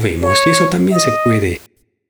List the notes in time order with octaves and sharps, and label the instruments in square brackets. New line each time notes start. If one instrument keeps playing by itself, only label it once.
[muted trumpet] C#5
D#5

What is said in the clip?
vemos, y eso también se puede